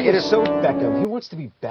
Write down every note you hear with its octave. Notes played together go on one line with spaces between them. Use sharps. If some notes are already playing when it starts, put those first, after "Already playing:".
Already playing: F#2 E3 A3
D3 D4
C#2 B2 G#3 B3 C#4